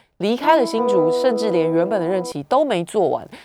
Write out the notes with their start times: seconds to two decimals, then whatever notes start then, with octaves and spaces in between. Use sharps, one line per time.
0.43 E4
0.78 B3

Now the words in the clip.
离开了新竹，甚至连原本的任期都没做完，